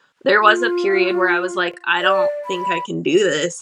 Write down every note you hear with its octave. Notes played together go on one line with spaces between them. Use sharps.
F4
D5
B5